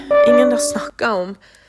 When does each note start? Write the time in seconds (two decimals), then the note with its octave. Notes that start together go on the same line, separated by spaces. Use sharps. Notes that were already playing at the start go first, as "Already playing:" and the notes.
Already playing: C#4 F#4
0.11 D5
0.28 D4 G4 C#5 D5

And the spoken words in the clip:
ingen har snakka om,